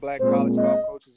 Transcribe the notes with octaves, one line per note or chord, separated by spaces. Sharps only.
A#2 G#3 C4 C5
D#5